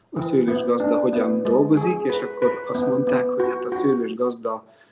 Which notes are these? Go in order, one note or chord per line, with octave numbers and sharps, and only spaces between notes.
E3
B3
D4
B3
G#3
G#4
B4
B4
B3
B3
F#4
F#4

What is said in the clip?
a szőlős gazda hogyan dolgozik, és akkor azt mondták, hogy hát a szőlős gazda